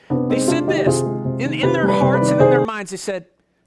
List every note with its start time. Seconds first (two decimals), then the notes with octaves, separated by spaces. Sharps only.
0.10 C3 B3 D4
0.30 G#3 C4 D#4
0.48 C3 D4 F4
0.67 D#3 D#4 G4
0.77 G4
0.86 C3 F4 G#4
1.06 G#3
1.25 C3
1.44 D#3
1.63 C3 G4 B4
1.83 G3
1.88 B4 D5
2.02 C3
2.14 B4 D5
2.21 D#3
2.28 D5
2.39 C3 G#4 C5